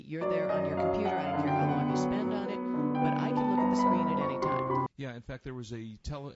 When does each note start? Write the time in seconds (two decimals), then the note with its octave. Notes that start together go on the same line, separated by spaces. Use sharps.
0.21 F#3 D5
0.49 F#2 D#5
0.77 F#3 F5
1.05 F#2 F#5
1.26 F5
1.33 D3
1.47 G5
1.61 B3
1.69 F#5
1.89 F#3
2.18 F#3
2.45 B3
2.74 D3
2.95 G5
3.01 B3
3.30 B3
3.37 A5
3.58 G1 A#5
3.79 B5
3.86 G1
4.14 F2
4.21 C#6
4.42 C3 C6
4.69 C3 B5